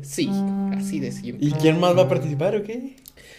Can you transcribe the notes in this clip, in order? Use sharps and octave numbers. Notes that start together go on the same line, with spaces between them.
G3
D#3
C3